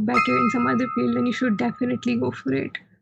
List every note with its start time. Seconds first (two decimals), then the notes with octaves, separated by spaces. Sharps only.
0.14 D#6 E6 C7 D#7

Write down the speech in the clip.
better in some other field, then you should definitely go for it.